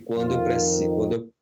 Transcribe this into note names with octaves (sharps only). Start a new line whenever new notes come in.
F2 D#3 F4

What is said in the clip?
quando eu preciso, quando eu